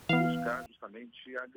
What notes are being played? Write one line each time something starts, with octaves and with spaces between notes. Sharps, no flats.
E3 B3 F5